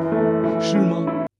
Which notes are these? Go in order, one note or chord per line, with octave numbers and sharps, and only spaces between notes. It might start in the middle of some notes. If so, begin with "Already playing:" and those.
Already playing: F#2 E3
A3
E3
C#4
E4